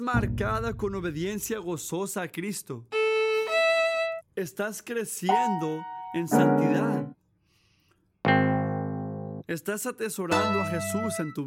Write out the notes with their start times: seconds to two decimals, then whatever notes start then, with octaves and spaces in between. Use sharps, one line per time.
0.14 G1 C2 A#2
2.92 A4
3.49 E5
5.29 F#5 A#5
6.31 D3 G#3 B3 C#4 A#4
8.25 G#1 C4
10.31 G2 D#4 B4 E5 A5 E6 B6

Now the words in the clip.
marcada con obediencia gozosa a Cristo. Estás creciendo en santidad. Estás atesorando a Jesús en tu